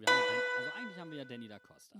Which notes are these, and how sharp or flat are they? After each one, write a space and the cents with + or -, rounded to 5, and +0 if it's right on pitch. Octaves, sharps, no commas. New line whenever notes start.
B4 +10